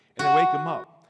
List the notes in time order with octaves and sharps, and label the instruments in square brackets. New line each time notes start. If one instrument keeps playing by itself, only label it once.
[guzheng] F#4